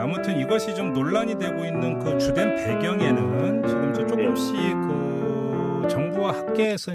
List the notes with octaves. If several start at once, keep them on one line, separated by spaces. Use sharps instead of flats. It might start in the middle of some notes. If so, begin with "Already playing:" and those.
Already playing: G3
E4
A4
C4
G3
E4
B2
C#4
E4
G#3
B2
C#4
A#2
A3
C4
F3
A#2
A3
F3
D4
F#4
A3